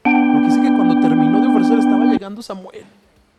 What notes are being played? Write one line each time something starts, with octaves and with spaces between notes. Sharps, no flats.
B3 D4 G5